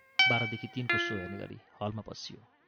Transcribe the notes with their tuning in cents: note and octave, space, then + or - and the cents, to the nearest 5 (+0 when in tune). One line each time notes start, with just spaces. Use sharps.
G5 -45
F4 -25